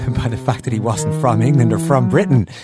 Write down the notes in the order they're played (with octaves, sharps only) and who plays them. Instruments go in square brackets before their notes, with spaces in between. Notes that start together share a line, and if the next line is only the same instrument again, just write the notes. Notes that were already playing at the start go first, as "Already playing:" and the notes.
Already playing: [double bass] C3
B2
D#3
E3
F#3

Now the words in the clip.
by the fact that he wasn't from England or from Britain,